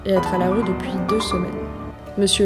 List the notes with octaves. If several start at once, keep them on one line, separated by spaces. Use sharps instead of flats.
E2 B5
A5
B5
B2
D6
F#3 C6
C4
G2 D6
C6
D3 D6
A3